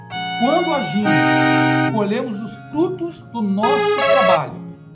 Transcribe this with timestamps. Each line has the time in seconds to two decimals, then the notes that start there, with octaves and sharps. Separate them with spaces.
0.11 F#5
1.05 C3 D#4 A#4 D#5 F#5 G5
3.63 G#4
3.98 C#5 E5